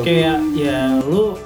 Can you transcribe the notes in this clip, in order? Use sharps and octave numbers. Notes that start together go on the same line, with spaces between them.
F4
E4
D#4
D4
C4